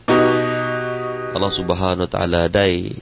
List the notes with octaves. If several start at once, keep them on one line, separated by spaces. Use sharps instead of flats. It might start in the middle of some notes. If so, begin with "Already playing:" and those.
B2 D#4 F#4 G4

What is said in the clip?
อัลลอฮ์ سبحانه และ تعالى ได้